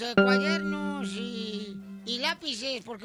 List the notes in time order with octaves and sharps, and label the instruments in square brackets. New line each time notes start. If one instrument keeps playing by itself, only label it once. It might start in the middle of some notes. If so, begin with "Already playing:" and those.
[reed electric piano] G3 F6